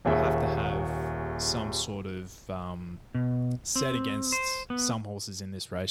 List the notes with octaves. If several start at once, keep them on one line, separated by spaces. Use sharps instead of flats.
D#1 D#2 G#4 E5
B2
C4
C5
B3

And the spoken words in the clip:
I have to have some sort of um, set against some horses in this race.